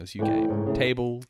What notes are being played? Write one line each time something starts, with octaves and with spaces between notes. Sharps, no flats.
E3 A3 B4 D5 G5
G#2 C#3
C#3 A3